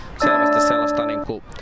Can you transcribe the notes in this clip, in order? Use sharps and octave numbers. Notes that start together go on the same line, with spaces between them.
A3 D4 C#5 D5 A5 E6